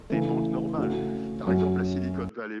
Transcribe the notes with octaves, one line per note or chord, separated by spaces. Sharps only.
C#3 E3 A3
C#3 A3 F#4
F#2 F#3 C#4 F#4